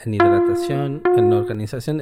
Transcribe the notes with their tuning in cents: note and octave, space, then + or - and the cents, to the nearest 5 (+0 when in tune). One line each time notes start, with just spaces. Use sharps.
F4 -10
F4 +45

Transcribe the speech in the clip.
En hidratación, en organización.